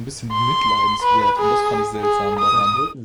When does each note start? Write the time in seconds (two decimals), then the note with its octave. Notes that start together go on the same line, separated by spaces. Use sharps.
0.32 C6
1.03 B4
1.39 G#4
2.01 G#4
2.39 D#6